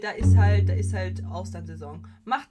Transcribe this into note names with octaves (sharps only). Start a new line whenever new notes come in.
F#2 A3